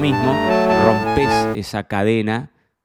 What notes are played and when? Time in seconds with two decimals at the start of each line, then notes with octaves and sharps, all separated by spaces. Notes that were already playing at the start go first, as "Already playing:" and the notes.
Already playing: G2
0.12 A5
0.18 A3
0.31 A#5
0.43 F#3
0.49 A5
0.69 A2 A5
0.93 A2
1.06 G#5
1.19 A2 A5
1.31 G#5